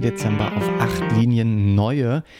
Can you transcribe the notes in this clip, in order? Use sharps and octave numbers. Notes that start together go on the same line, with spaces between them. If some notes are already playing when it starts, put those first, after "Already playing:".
Already playing: G3
D3
D3
F3
G#3
F3 G3
D#3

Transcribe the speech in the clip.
Dezember auf acht Linien neue